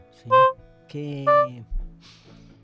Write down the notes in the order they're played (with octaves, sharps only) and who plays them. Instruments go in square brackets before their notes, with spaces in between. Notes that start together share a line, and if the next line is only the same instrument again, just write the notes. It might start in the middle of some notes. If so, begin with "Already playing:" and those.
[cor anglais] C5
D5